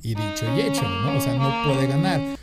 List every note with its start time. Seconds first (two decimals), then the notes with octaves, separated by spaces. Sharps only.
0.16 D#4
0.47 C#4
0.78 A#3
1.07 C#4
1.38 A#3
1.68 C#4